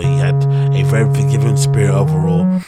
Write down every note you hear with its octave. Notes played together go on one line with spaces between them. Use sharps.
C#3
D#3
E3
F#3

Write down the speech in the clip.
He had a very forgiving spirit overall.